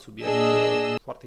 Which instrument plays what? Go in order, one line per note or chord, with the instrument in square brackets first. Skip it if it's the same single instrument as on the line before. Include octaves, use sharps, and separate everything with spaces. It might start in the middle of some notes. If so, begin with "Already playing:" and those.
[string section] A#2 D#5 E6 [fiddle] D4 G#4